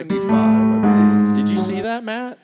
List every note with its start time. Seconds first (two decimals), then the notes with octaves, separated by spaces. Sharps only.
0.10 G3
0.29 A2 A3
0.83 G#2 G#3
1.57 F#3